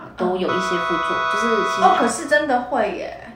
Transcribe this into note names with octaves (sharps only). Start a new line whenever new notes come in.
B4 E5 C#6 D#6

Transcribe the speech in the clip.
都有一些副作，就是其实哦，可是真的会耶。